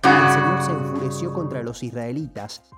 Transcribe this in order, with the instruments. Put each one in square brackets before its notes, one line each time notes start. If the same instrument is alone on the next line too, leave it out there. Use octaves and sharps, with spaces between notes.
[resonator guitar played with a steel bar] G2 C#3 F#4